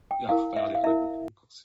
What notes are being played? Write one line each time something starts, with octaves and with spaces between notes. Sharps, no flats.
G5
E4 A#4 F5
E5
F5
E4 A#4 E5